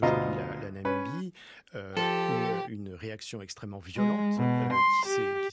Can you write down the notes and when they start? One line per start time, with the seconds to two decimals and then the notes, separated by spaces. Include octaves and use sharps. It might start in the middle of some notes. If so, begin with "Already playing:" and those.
0.02 D2 B2 F4 D#5 A#5
0.85 C#4 B4
1.97 F3 G4 A4
3.96 G#3
4.37 B2
4.73 C6
5.05 G4